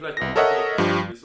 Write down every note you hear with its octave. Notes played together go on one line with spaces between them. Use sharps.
C2 A#6
A4 A#4 C#5 D#5 E5 F#5
G2 F3 G3